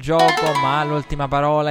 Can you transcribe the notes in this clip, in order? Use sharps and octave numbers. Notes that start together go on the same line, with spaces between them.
F#4
F4
A4
C#5
E4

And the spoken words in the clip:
gioco, ma l'ultima parola